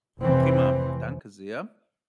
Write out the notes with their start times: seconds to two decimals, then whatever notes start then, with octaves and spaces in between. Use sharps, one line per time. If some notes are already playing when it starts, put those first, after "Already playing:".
0.21 F1 C3 E3 C4